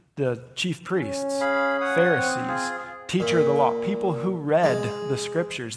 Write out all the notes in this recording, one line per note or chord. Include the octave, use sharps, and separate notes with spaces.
C#4
G#4 F5 B5
C#5 F#5 D#6
C4
F4 G#4
A#2
G#3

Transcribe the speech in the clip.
the chief priests, Pharisees, teacher of the law, people who read the scriptures.